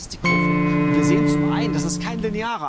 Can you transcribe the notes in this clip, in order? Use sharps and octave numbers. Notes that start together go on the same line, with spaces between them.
D3 F3 C6 C#7